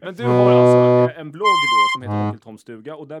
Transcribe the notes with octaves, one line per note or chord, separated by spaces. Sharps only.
B2
C6
G#2